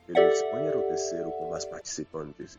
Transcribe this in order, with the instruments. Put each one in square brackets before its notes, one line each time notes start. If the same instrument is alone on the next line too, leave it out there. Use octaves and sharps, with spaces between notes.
[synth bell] G4 A4 D5 E5 F#5